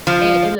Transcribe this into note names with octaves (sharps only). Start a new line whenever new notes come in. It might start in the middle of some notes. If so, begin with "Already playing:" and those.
F3